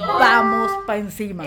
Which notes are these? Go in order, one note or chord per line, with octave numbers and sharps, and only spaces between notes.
E5
G#4
F4
F#5
G4